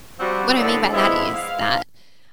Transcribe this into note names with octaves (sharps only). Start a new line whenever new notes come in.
F3 G3 C4 F#4
A2 D3 B3 D4 D#4 A4
F3 G#3 B3 E4
F5